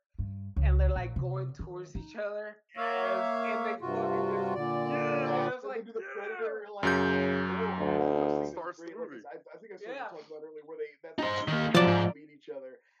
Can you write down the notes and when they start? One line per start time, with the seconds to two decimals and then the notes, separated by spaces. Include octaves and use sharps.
0.19 G2
0.56 C#2
0.96 A#1
1.16 C3
1.59 D#3
1.95 D#4
2.77 A#3 C#5 E5 F5
3.82 G2 C3 F4 F#4
4.55 A#2 D3 D5
6.83 F#2 C#3 F#3 G6
7.78 D2
11.19 D#4 C5
11.48 D#3 A#3
11.75 C3 F3 F#3 D5 A5
11.87 G#2